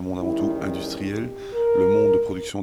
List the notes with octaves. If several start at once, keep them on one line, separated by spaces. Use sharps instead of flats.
E2 D#3 G3 C#4 E4
D#4
G4
A#4